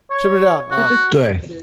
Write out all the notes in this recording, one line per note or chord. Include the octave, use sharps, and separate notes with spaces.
C#5
F#4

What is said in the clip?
是不是啊？对，